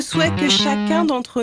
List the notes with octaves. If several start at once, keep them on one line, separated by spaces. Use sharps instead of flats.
E3
G2
F#3
G3
G#3